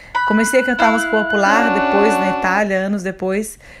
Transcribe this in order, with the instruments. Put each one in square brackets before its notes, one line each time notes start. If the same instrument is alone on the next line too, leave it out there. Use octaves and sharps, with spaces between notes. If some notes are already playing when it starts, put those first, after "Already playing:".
[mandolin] B5 [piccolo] F#6
[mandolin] E4 F5
[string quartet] C#4 D4 F#4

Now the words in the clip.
Comecei a cantar música popular depois na Itália, anos depois,